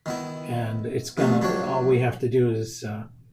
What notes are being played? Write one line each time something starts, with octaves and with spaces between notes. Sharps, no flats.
D#3 B3 E4
C3 D#3 F3 A3
F3 F#3 D4 C#5